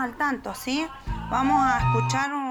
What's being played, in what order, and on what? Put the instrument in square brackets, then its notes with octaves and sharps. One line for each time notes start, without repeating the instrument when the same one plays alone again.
[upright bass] A1
[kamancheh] G5
[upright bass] B2 [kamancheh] A#5 D#6